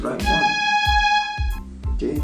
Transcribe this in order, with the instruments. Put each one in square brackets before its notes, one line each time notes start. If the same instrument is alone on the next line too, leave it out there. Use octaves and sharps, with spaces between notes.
[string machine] G#5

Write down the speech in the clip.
right one? Okay,